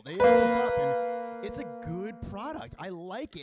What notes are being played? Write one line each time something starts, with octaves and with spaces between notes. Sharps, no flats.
A#3 B4